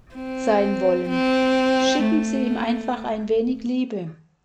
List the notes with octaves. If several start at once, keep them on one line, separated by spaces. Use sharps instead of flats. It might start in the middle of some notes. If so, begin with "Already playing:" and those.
C4
C4
A3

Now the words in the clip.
sein wollen? Schicken Sie ihm einfach ein wenig Liebe.